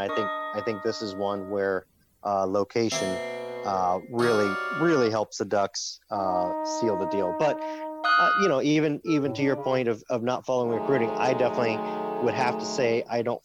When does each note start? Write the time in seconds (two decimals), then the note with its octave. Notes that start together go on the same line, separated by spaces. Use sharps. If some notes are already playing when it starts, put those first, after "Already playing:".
0.08 D4 A#4 D#5 C#6 D#6
2.92 B2 A#3 C4 E5
4.19 G3 D#4 F#4 C#5 D5 F5
6.14 D#4
8.04 F5 D#6 F#6
9.06 A4
9.25 A2
9.37 D4
9.56 C#3
10.62 D#3 F#3 G#3 A3